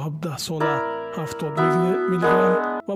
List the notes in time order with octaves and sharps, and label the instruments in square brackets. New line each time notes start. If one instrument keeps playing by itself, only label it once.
[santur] E4 A#4 D5
[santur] B3 E5 [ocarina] F#4
[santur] G#3 B3 D4 [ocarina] A#4